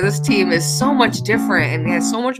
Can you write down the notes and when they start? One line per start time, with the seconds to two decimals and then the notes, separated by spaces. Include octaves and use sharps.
0.03 D3
0.28 A3 C#4
0.55 D3
0.81 A3 C#4
1.07 B2
1.33 A3 C#4
1.59 B2
1.85 A3 C#4